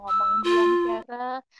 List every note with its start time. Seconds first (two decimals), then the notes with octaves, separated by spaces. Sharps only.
0.08 E6
0.44 F4